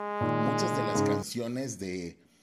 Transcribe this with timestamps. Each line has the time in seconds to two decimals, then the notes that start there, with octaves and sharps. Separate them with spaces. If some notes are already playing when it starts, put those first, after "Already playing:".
Already playing: G#3
0.21 A#2 D#3
0.94 G#2 C#3